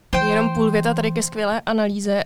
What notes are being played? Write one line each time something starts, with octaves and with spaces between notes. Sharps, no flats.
E3 C5 G5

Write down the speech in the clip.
Jenom půl věta tady ke skvělé analýze.